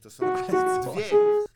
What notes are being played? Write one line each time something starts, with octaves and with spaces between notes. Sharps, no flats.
F#4
F#4
G#4